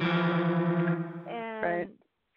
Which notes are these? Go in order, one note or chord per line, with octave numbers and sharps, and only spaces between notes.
E3 F3